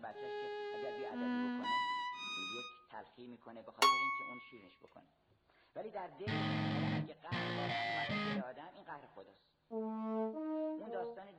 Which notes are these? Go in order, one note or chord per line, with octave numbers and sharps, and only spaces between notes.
G#4
B3
B5
D#6
C#6
A2 D#3
A#2 F3
D5 F5
D#2 G#3
A3
D#4
A#3